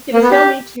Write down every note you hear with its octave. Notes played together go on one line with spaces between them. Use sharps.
A#3
B3
G4